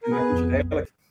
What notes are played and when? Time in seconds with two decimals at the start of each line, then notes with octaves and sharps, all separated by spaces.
0.03 A#4
0.11 B3 G#4 B4
0.32 F2
0.53 B1